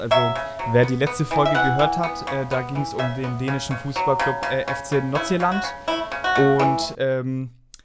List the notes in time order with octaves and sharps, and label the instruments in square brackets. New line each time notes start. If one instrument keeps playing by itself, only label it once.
[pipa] F#3 E5
C#3
F#3
B3
B3
E3
E5
E3 F#5
E3
B3
C#3
B3
E3
C#3 E5
B3
C#3
C#3
F#3
C#3
C#3
C#3
C#3
C#3 E4
C#3
F#4
C#3
A3 E4
C#3
F#4
A3
E3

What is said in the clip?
Also, wer die letzte Folge gehört hat, äh, da ging es um den dänischen Fußballclub äh, FC Nordsjælland. Und ähm,